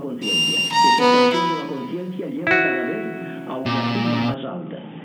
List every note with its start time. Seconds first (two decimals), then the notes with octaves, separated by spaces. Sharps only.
0.25 F7
0.72 A#5
1.01 B3
1.33 E4
2.47 E4 F#4
3.66 A#2